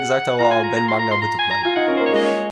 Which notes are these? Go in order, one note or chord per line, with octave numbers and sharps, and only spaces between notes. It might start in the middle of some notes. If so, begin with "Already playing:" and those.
Already playing: G#4 F#5
F4 A#5
G#5
A#5
A#5
C6
A#5
C6
A#5
G#5
A#5
F4 G#5
D#4 F#5
C#4 A#4
A#3 C5
C#5
G#3 D#5
C#5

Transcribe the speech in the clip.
gesagt habe, aber Ben Manga, bitte bleib.